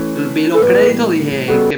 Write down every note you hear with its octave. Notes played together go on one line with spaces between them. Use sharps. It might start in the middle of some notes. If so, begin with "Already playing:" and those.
Already playing: E3 A3 C#4
A4
A2 E3 G3 B3 B4
C#3 G3 B3 F#4 A4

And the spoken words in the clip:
vi los créditos, dije que